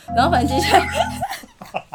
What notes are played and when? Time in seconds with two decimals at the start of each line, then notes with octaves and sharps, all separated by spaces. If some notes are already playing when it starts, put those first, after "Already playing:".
0.08 E2 C3 F3 G#3 B3 F5
0.51 G#5
0.94 B2 G#3 B3 A5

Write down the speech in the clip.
然后反正接下来，